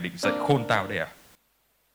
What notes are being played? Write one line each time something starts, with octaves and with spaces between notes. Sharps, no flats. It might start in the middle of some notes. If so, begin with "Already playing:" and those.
A#3 C4 D4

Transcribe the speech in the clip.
định dậy khôn tao đây à?